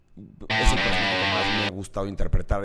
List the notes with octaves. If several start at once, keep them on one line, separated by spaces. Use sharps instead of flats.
A2
F#2
G2
F#2
G2
F#2
G2
F#2
G2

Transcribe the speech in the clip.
es el personaje que más me ha gustado interpretar.